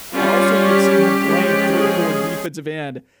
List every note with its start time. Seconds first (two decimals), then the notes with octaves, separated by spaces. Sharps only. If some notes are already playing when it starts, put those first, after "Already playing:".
0.12 G3 C#4 F4
0.65 G4
1.20 F3 G#3 C#4
1.74 G#4